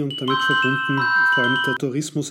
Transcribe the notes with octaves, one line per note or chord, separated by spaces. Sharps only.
F#7
C6 E6 G6 G7
F#7
F#7
E7
B5 E6 G6
F#7
G7
F#7